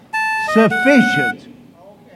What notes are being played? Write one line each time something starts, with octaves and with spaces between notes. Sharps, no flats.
A5
D#5
F#5